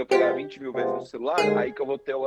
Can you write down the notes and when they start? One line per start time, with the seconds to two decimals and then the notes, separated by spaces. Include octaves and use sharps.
0.11 C3 F3 G#3 B3 F4 G4
0.74 C3 F3 G#3 B3 F4
1.37 D#2 D3 G#3 G#4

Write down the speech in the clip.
eu pegar 20 mil vezes no celular, aí que eu vou ter o